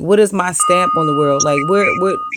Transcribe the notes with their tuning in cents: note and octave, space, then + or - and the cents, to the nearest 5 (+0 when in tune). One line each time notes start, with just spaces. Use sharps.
D#6 -15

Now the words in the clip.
what is my stamp on the world? Like where what